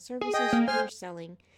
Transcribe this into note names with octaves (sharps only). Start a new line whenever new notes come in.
G#4
G#4 D#5 G5 D#6
A#3
C5 G#5 F6